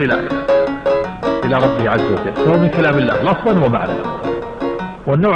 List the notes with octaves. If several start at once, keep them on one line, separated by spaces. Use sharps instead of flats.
C4 F4
C#4
E4 G#4 C#5
C#4
E4 G#4 C#5
F#3
A#3 C#4 E4
F#3
A#3 C#4 E4
G#3
C#4 F4 G#4
G#3
C#4 F4 G#4
D4
G4 C5
D4
G4 C5
E3
A3 C#4 F4
E3
A3 C#4 F4
A#3
C#4 F4 A#4
A#3
C#4 F4 A#4
F#3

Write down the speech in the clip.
إلى إلى ربه عز وجل. فهو من كلام الله لفظا ومعنى. والنوع